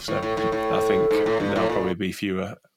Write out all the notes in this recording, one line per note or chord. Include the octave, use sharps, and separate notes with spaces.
A2
A2
A2
A2
G#2
A2
G2
A2
A#2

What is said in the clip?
So, I think there'll probably be fewer